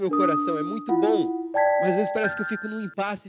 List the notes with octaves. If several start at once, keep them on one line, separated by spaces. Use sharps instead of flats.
D4 A#4 D#6
E4 F4 F#5
D5 G5 A5 G#6 B6
F6 G6 A6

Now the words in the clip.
meu coração, é muito bom, mas às vezes parece que eu fico num impasse